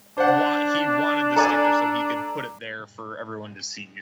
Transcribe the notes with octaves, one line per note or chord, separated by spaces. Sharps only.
D4 C5 F#5
A4 D5 G#5 A#5